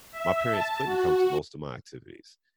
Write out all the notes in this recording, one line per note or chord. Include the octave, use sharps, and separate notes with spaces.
E5
A5
F#4